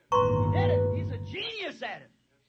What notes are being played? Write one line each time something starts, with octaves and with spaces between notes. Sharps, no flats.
G1 D#2 A2 B4 A#5 C6 C#6